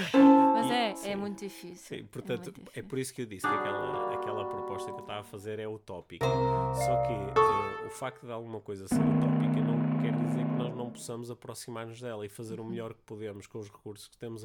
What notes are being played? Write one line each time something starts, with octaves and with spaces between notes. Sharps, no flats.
C#4 E4 C5 A5
G3 D4 D#4 F#4 G#4
A#3
C2 A#4 C5
D5 F5
A4 C#6 D#6 E6
D#3 A3 B3